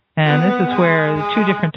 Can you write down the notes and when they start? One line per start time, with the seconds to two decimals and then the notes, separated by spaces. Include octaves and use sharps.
0.24 B3
0.69 G#3
1.15 G#3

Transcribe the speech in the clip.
And this is where the two different